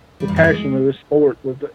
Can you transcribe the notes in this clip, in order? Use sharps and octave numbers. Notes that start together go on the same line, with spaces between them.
G3
F#2
E2
G#3